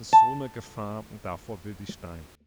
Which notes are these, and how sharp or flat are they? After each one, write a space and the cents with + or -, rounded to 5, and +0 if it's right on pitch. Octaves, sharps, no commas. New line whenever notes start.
A5 +0